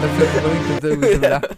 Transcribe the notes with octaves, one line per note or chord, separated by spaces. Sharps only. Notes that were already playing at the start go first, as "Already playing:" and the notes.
Already playing: F2 D3 F3 D4 D#4
G#2 F3